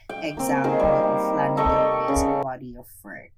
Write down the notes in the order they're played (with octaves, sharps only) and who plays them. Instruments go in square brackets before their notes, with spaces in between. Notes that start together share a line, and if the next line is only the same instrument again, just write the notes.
[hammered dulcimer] G5
A#3 C4
D#3 G#4 A#4 C5
G3
A4 D#5 G5 C#6
C#3